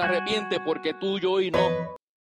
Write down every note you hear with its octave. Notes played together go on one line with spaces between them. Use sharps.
G3 F#4 G#5
F#2 E3 F3 B4 C#5 D#5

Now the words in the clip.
arrepiente, porque tú, yo y no.